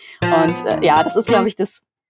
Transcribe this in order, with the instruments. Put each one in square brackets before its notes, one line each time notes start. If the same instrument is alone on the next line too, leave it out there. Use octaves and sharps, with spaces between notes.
[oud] F3
B3
D#2
F5
A#3